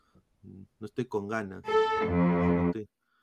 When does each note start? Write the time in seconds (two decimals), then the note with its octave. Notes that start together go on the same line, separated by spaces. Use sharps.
1.67 A4
2.06 F2